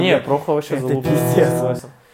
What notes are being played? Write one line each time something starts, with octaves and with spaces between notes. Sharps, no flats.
B2 E3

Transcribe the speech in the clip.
Не, не, проха вообще Это залупа, пиздец. согласен.